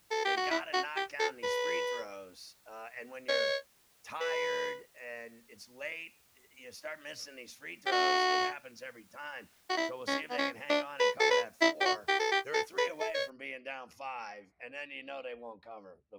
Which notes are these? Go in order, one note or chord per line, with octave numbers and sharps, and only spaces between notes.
A4
G4
F#4
E4
F#4
G4
A4
B4
C#5
B4
G4
F#4
F#4
E4
C#4
B3
C#4
D4
B4
A4
B4
E4
G4
F#4
G4
A4
G4
A4
B4
A4
C#5